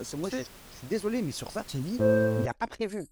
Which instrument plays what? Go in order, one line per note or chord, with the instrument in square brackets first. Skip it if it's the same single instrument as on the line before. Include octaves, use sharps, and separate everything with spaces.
[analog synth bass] A2 [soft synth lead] C5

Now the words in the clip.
C'est, moi, je, je suis désolé, mais sur ça, Xavi, il n'a pas prévu.